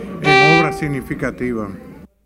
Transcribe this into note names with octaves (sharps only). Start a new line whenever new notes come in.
G4